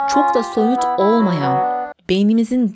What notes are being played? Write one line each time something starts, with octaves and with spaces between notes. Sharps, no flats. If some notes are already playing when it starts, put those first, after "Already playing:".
Already playing: C#4
F4
G4
B3
E4
E4
F#3
B3
D4